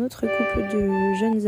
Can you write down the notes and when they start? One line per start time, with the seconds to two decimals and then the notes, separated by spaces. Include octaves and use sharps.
0.22 G4 D5
0.90 A5